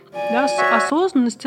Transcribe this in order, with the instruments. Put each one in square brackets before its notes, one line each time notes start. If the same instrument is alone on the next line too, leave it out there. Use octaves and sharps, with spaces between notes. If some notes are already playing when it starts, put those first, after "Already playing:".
[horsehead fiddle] D5 G#5
[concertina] F#4 C#5 E5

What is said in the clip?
да, осознанность—